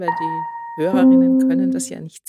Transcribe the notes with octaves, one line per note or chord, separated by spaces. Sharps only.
A#5
C4